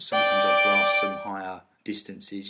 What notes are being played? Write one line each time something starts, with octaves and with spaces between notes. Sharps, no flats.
D5 G5